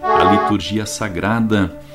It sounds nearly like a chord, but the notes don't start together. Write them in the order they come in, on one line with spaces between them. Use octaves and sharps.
F#4 A3 G#4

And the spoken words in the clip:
A liturgia sagrada